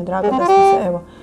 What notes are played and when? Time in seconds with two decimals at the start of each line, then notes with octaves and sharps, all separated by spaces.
0.23 G#3
0.31 C4
0.40 F4
0.48 G4